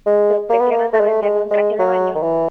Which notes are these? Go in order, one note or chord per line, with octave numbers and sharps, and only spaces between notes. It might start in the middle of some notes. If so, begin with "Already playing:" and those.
G#3
A#3
B3
A#3
A3
G#3
A3
G#3
G#3
F#3
D#3
E3